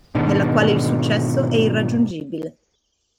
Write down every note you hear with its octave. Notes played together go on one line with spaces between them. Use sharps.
G#2 B2 D3 D#3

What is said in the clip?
nella quale il successo è irraggiungibile.